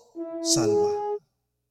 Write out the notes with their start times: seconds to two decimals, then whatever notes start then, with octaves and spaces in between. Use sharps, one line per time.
0.17 E4
0.63 G#4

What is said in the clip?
salva.